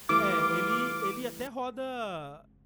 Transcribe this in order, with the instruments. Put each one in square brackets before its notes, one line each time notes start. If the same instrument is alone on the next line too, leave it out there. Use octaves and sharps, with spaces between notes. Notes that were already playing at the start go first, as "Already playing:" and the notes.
[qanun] E3 G3 A3 [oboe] F4 [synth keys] D6